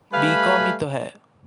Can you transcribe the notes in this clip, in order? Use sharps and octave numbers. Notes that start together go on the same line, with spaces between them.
G3 A3 B4 F5 G#5 B5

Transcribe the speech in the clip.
B com ही तो है।